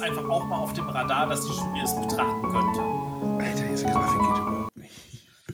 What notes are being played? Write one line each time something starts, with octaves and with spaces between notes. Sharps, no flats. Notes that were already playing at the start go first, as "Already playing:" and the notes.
Already playing: A3
C#3 D6
C#3 C#6
G#3 A5
G#3 C#6
C#3 C#6
D6
C#3
C#3 D6
A3
C#6
C#3
F#3 C#6
G#5
C#3 A5
G#5
A3 F#5
A2 G#5
A3 A5
B5
A2
F#3 C#6
A2 B5
A5
A3 G#5
C#3
C#3
G#3
G#3
C#3
C#3
A2 F#5
C#6
A2
C#6
G#3 B5
G#3 D6
A2 C#6